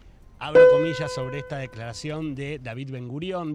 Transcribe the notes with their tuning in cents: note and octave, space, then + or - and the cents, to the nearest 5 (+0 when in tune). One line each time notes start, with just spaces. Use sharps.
B4 +35